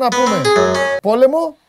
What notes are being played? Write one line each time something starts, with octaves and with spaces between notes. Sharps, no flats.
B3
C4
G#4
F#2
C#4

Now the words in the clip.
να πούμε πόλεμο,